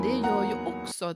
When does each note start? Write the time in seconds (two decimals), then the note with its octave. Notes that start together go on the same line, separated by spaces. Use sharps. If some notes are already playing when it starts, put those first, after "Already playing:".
Already playing: E2 D#3 F#3 A#3 G#5 B5
0.23 F#5 A#5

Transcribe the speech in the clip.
det gör ju också